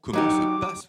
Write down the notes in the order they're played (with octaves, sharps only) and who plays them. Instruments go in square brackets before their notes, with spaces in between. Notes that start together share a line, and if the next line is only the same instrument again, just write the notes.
[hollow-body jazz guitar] F#3 D#4 G4 [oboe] D6